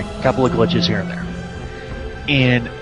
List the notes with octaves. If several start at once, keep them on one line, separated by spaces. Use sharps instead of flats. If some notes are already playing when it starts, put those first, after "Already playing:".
Already playing: G#3
F3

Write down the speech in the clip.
a couple of glitches here and there. In